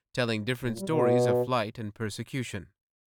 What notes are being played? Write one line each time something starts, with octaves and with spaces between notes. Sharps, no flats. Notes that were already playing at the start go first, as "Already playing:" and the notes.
A2
A#2
G3
B2